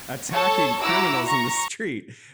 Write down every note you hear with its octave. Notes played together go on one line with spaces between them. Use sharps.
A4 C#5 A5 C#6
E4 F#4 A#5 D6 E6
A#5 C#6